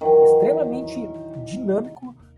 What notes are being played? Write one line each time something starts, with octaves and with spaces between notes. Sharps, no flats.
D#3 E3 F#3